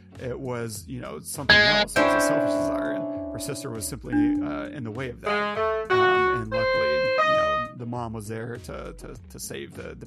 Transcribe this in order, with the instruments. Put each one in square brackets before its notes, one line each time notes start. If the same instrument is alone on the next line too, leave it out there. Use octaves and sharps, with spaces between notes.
[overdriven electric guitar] G#3 [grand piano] G#6
[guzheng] C#4 D4 E4 B4 C5 G5
[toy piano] D4
[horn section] G#3
A3
F#4
C5
D#5